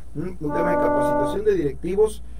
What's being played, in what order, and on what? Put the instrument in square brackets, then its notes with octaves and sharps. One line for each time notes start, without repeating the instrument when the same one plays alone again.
[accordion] B2 D4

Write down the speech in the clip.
Un, tema de capacitación de directivos